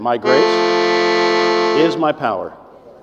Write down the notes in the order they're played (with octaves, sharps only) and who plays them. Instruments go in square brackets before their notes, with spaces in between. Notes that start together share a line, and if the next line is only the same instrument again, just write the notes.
[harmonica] F3 A3